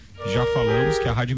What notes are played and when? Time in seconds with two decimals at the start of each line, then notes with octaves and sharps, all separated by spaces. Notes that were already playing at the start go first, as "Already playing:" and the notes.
0.19 A#4 D5
0.68 G4 G#4